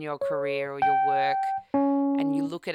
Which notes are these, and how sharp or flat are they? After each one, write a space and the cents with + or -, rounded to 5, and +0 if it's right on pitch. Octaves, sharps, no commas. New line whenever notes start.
C#5 -5
G5 -15
C#4 +10